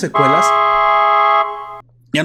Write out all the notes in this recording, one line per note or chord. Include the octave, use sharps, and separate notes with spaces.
G#4 E5 C6 C#6